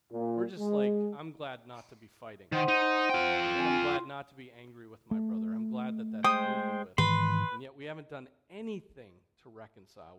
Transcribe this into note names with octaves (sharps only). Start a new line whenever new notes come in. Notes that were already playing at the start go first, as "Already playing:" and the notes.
A#2
G#3
D#3 C5 F#5 C6
D#4
F4 G5
C4 G#5
C6
A3
G#3 C5 G5 D#6
G#2 D#3 E3 B4 C6